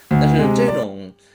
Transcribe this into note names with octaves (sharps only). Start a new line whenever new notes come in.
D2
C3 G#3
D5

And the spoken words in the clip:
但是这种